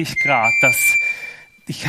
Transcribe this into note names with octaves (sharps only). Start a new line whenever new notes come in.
C7
D7